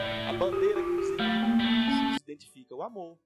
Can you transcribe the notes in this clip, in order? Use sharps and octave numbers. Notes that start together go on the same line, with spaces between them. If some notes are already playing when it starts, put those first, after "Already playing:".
Already playing: A2 D5
F4
G4
F4
G4
G3 A3
A#3
G3
A3 A#3
C#4